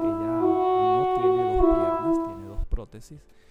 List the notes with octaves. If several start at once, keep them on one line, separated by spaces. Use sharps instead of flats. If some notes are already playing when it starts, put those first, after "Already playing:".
Already playing: E4
F#4
F#4
E4